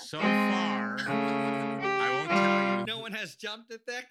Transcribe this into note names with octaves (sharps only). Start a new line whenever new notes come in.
G#3 C4
C#3 A3
G4
G3 F4